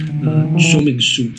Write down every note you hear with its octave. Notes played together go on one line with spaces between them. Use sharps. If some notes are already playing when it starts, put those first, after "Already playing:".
Already playing: D#3
D3
D#3
E3
F3
E3